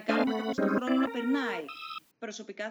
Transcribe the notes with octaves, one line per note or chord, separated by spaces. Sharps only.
A3 D4 C5 D#5 F5 G#5
A3 F#5 B5
G3 G#3 C4 C#4 D#4
C4 E4 D5
A#4
D#6 E6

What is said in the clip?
κάνουμε κάπως το χρόνο να περνάει. Προσωπικά